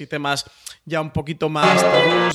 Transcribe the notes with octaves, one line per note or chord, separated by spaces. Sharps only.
F3
F2
B4
A#2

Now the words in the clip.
y temas ya un poquito más tabús,